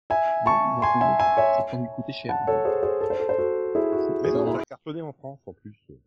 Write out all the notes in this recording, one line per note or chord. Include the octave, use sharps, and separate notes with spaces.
E5 G#5
A5 C#6
G#5 C6
E5 G#5
E5 G#5
C#5 E5
F#5 A5
A4 C#5
G#4 C5
G#4 C5
A4
C5
A4
C5
F#4 A4
E4 G#4
F#4
G#4
F#4
E4 G#4